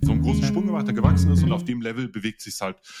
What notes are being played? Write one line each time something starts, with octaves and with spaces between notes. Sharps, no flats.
D#2 C#3
G#3
F2 C#3
D#3
F3